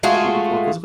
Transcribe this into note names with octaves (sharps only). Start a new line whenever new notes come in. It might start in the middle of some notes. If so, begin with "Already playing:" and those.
G#3 A3 F4 F#4